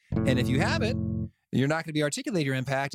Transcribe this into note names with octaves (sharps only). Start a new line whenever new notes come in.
F1 A2